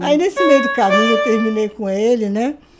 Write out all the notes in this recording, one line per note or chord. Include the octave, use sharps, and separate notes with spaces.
C#5
D5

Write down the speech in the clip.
Aí nesse meio do caminho eu terminei com ele, né?